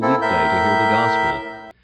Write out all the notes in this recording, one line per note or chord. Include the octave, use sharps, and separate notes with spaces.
A#3 C4 E4 A4
A2 A#4 E5 G6